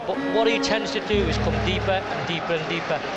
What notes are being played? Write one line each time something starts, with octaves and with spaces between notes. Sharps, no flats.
C#4 A#4
C2 G#2 B2 G#3